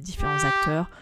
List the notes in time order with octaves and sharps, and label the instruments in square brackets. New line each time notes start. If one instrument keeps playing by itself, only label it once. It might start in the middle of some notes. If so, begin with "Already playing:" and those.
[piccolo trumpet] G4